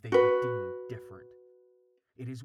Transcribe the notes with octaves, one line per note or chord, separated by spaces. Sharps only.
F#4 B4